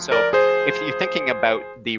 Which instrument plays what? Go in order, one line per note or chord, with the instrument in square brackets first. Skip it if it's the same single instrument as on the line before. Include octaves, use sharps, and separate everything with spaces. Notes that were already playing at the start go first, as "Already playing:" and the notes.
Already playing: [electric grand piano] D2 F3
A#4 D5
G#4 C5